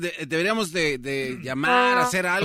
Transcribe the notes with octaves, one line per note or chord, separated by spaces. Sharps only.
B3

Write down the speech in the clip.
deberíamos de, llamar, hacer algo.